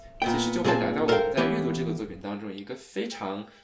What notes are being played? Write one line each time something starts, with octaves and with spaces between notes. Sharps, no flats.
A#2 B3 G5
A#2 C4 G#4 C5 D5 A5
A4 A#4 C5 D#5 F5 G5
E3 B3 G4 B4 C#5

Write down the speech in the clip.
其实就会来到我们在阅读这个作品当中一个非常